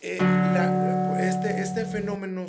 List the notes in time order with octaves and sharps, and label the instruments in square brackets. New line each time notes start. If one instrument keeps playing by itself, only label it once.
[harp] D3 F#3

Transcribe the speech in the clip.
eh, este, este fenómeno